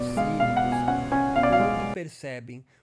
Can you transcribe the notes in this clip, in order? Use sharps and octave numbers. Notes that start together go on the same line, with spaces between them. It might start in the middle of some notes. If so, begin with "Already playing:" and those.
Already playing: B2 D5
G#3 F5
B2 F5
F#5
B2
G#5
C#4 F#5
C#4 G#5
B2 F5
D5
F5
G#3